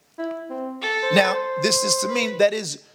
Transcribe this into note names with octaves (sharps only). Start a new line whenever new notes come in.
E4
C4
A4
C5
C5
B4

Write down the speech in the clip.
Now, this is to mean that is